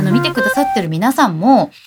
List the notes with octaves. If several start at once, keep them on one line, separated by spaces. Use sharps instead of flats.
F4
C5
G5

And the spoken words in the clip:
あの見てくださってる皆さんも、